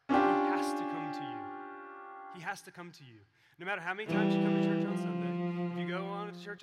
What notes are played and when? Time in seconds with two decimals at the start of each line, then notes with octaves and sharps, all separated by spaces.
0.09 C#4 D4 F4 G4
4.07 E3 G3
4.88 F3